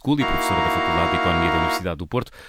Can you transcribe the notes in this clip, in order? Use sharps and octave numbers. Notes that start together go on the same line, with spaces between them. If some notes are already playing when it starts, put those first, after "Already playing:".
A#3 D#4 E4 F#4 F5 A#5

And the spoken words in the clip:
School e professora da Faculdade de Economia da Universidade do Porto.